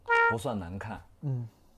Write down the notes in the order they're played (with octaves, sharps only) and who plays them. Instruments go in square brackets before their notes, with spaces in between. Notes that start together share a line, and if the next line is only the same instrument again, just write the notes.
[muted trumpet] A#4